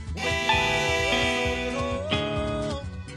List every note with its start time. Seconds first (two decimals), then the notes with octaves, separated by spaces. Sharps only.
0.17 E4 G4
0.49 D2 G#5 A5
1.12 B3
2.11 A2 D3 G#4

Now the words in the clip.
Un 29 de febrero.